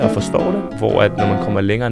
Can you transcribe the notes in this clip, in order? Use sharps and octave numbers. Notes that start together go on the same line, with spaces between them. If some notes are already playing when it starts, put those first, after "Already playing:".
D#2 E3 A3 C#4 D4 E5
C#3 F#3
F3 F#3 C4 E4 G4
C#4
B2 E3 F3
E2 C3 E3 F3 F5 F#5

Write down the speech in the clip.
og forstår det, hvor at når man kommer længere